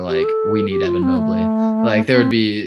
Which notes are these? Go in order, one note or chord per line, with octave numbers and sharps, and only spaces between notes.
G4
A4
G4
F4
C4
A3
C4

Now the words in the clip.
like, we need Evan Mobley. Like there would be